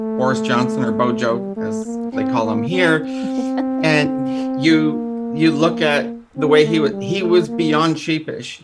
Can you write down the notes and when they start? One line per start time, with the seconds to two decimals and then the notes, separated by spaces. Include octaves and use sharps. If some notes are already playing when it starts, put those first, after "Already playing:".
Already playing: A3
1.29 G3
1.57 A3
1.86 A#3
2.13 C4
2.42 A#3
2.69 C4
2.98 C4
4.67 A#3
6.36 C4
6.64 A3
6.93 G3
7.20 A3
7.48 A#3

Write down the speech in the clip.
Boris Johnson or Bojo, as they call him here, and you you look at the way he was he was beyond sheepish.